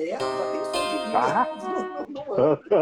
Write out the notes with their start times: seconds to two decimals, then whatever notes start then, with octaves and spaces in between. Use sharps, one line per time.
0.20 C3 D#4
0.74 F4 C5
1.62 F#4